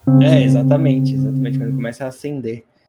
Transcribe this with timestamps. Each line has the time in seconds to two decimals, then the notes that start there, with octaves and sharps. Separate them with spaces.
0.07 C#3 C4